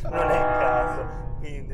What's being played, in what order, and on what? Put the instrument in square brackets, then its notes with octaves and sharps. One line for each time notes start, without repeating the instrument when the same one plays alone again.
[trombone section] B2 D#3 E3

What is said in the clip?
non è il caso, quindi